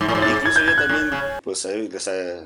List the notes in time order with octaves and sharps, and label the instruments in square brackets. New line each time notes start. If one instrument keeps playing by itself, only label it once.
[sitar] G#2
A2
G#2
[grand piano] A6
G#6
G6
G#6
F#6
[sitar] A2
C#3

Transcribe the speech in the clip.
Incluso yo también, pues, les,